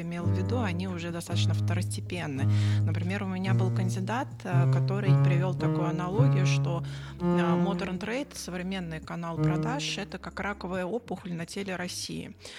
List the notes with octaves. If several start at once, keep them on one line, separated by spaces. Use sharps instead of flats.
G2
G#2
G#2
A#2
C3
C#3
D#3
C#3
F3
D#3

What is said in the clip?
имел в виду, они уже достаточно второстепенны. Например, у меня был кандидат, э, который привел такую аналогию, что э, Modern Trade, современный канал продаж, это как раковая опухоль на теле России России.